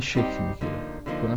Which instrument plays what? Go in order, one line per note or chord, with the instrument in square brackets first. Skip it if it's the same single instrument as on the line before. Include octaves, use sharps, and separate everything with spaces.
[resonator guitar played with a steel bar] G3 C4 D#4 G4
D3 F3 A#3 D#4
D3 F3 A#3 D#4